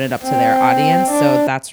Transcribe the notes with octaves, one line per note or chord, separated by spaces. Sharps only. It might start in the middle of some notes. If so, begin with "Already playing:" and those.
C4
D4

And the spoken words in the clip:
it up to their audience. So that's